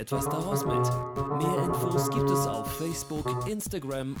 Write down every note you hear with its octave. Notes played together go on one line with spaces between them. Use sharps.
C#3
D3
C#3
B2
C#3
D3
D3
C#3
B2
B2
C#3
C#3
B2